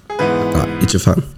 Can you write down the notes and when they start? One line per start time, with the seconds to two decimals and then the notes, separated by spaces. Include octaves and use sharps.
0.10 G#4
0.19 G#2 E3 G#3 B3 B4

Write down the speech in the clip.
Nei, ikke fan.